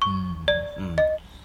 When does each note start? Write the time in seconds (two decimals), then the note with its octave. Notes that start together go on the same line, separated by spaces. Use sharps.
0.02 C#6
0.48 D5
0.98 D#5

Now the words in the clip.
うん。うん。